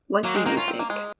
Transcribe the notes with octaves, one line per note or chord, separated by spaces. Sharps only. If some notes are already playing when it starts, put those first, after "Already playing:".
F#3 A#3
G#3 C4
D#3 A#3 D#4
C#4 F4
C4
A#3
G#3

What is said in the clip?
What do you think?